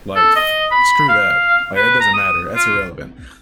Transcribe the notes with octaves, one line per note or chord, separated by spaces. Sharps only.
A4
D#5
B5
F5
B4
A#5
D#6
F4